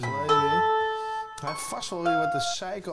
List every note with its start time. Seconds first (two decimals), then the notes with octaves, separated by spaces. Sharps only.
0.03 B5
0.29 A4
1.47 C#6
2.06 F5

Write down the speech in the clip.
geleden weer. Hij heeft vast wel weer wat te zeiken